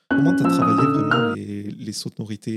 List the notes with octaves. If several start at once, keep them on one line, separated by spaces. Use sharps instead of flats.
C#4 F#6
C#4
F3 E6
C#4 D#6
D3 E6
D#4
A#3 F6